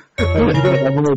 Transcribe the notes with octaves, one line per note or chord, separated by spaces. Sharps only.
F2 C#5
C#3 A#4
C#5
A#4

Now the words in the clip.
Habis itu Kamu